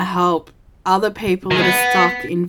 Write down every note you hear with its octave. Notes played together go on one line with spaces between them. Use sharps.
D#3
G#3
B3